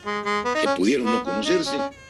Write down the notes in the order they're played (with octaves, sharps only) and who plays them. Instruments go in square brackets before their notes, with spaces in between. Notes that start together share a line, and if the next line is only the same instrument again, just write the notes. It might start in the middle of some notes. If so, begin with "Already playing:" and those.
[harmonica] G#3
G#3
B3
D#4
C#4
B3
C#4
D#4
C#4
C#4